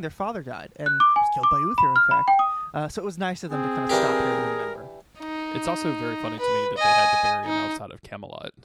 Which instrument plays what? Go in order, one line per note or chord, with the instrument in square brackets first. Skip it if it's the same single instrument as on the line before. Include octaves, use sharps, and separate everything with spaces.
[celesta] F#6
D6
G#5
D6
B5
F6
B5
G5
D#6
[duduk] C4 [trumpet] G#4
[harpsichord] E3 D4 G4 [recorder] A#4
[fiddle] D#4
B4
D#5 G#5
D#4